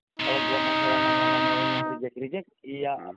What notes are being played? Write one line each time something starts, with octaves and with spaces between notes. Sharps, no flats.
C3 C#4 D#4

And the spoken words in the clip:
kalau gua masalah nanya-nanyain yang reject reject iya Hmm.